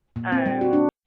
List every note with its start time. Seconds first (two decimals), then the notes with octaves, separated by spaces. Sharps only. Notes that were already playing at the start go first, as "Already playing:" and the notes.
0.16 A#2
0.32 C4
0.46 G3
0.61 F#4
0.73 D4